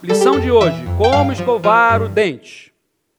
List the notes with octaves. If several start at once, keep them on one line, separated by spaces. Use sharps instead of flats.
G3 A4
G4
F2 A4
E3 E5
F2
G5
G2 F5
F3
F3
G2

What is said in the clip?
Lição de hoje: como escovar o dente.